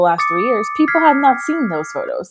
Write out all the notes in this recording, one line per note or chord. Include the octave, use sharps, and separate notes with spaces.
D6 D#6 A6 C#7
F6 G#6 B6 C7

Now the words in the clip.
last three years people have not seen those photos.